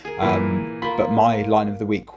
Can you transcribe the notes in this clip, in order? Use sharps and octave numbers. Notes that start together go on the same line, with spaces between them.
G#4 A#4
A#2 E3
A#3 F4 B5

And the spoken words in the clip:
Um, but my line of the week